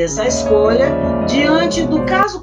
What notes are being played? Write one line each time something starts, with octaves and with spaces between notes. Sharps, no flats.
C#3
E5
D#2 C#5 D#5
D#2 C#5 D#5
F3 C#5 D#5
C#3 D5 E5
D#2
D#2 D#5
E5
F3 C#5 D#5
G#3
B2
B2 C5 D5